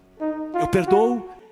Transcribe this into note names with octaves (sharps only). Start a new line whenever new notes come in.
D#4
F4
F#4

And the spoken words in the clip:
Eu perdoo